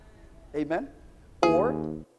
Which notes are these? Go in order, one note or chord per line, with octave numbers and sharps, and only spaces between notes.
D#2 G#4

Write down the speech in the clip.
Amen. Or,